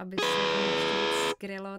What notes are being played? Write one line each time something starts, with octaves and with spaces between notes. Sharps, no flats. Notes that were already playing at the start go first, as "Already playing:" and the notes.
G#4 B4